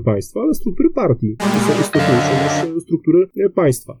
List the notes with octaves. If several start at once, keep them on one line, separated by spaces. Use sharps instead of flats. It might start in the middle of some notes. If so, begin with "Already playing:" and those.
A#2 G3 G#3
F#2 D3 D#5 F5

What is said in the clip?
państwa, ale struktury partii są istotniejsze niż e, struktury e, państwa.